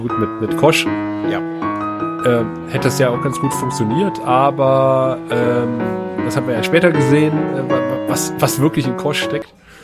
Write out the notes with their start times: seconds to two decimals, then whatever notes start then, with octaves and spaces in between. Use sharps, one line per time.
0.09 A2 D#6
0.48 E3
0.86 G#2
1.24 E3
1.62 G#2 C#6
1.81 D#6
2.00 E3 D#6
2.19 D#6
2.38 E2
2.75 C#3 F#3
3.13 E2 C#6
3.33 C#6
3.44 A5
3.51 C#3 F#3 B5
3.62 B5
3.71 A5
3.90 A2 A5
4.28 E3
4.66 A2
5.04 E3
5.30 A4
5.42 G#2 B4
5.80 F#3
6.18 G#2
6.56 F#3
6.94 G#2 A4
7.32 D#3 F#3
7.70 G#2 C#5
8.08 D#3 F#3
8.46 A2
8.84 F#3
9.22 A2 C#5